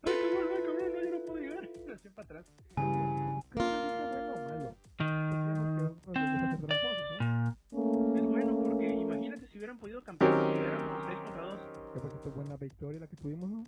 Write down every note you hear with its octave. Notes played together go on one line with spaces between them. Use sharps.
E4 F4 A4 B4
G2 C#3 E3 G3 G#5
A#3 F4
D#3
C4
D5
A#2
A3 A#3 C#4
D#3 F#3 C4 C#4 G4 A#4